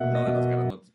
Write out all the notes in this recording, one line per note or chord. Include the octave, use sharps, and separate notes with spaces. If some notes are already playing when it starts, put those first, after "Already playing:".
Already playing: B2 A#3 E5 F#5
D#5
B2